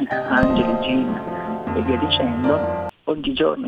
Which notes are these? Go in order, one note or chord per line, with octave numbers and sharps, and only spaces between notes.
C3 D#5 G5
D2
C5 D#5
F3
C5 D#5
D2
C3
D2
F3
D2
F2
F3
D3
G1
F2 A#4 D5
F3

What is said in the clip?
angeli, gin e via dicendo, oggigiorno,